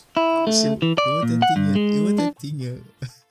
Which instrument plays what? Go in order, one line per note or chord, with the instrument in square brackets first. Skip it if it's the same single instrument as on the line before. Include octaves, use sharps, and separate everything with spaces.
[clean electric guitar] E4
A3
E3
D5
A#2
F#5
G2
G#3
D4